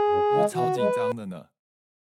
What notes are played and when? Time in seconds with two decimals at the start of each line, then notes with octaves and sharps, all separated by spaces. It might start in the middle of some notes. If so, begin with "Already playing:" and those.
Already playing: G#4
0.09 F#2
0.32 C#3 G#3
0.54 B2 F#4
0.77 G#3 B4